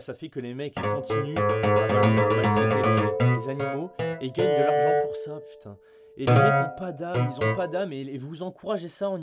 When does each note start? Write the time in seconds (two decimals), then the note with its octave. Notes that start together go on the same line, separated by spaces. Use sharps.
0.77 F#2
0.83 G#2
1.10 A2
1.36 G#2
1.49 A2
1.63 G#2
1.76 A2
1.89 G#2
2.03 A2
2.17 G#2
2.30 A2
2.44 G#2
2.57 A2
2.71 G#2
2.84 A2
2.97 G#2
3.20 B2
3.59 C#3
3.99 E3
4.39 D3
6.27 B2
6.36 C#3
7.14 B2
7.41 A2